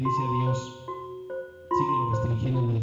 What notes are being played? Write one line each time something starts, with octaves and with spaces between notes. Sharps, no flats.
F#4 C6
A#5
C6
C5
F#4
C5
F4 C6
A#5
C6
C5
F4